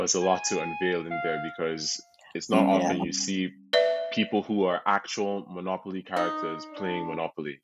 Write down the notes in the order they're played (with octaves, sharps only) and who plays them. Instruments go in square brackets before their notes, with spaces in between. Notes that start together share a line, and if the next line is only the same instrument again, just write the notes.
[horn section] G#5
F5
[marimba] G3 B3 C#4
[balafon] B4 D5 E5
[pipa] D#4
[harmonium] D4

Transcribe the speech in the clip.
was a lot to unveil in there because it's not yeah. often you see people who are actual Monopoly characters playing Monopoly.